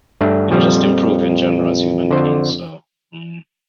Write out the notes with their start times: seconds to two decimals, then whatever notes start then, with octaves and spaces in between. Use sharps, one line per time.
0.21 G2 A3 D4
0.50 F2 A#2 F3 G3
2.11 D3 C5